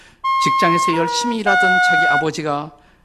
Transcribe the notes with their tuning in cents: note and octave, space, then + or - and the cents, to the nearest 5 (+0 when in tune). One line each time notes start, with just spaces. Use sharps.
C6 +40
A#4 +45
F#5 -30